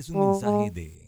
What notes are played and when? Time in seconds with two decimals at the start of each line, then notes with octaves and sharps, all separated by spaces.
0.15 G3
0.43 G#3